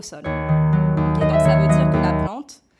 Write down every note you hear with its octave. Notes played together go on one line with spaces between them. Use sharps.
D#2 C#5
D#3
F#3
D#2
D#2 D#5
E5
D#3 C#5
F#3 D#5
D#2